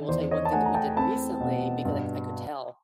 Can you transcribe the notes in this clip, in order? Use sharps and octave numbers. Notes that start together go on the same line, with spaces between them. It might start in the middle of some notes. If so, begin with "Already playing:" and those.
Already playing: D#3
E2 C5 D5
C#5 D#5
A5
A3 F#5 G#5
A#5
G5 A5
C4 A5 B5
B2
G2